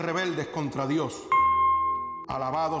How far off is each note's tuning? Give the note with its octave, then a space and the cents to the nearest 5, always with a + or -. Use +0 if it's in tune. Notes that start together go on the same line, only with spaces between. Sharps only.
C6 +30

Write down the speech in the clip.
rebeldes contra Dios. Alabado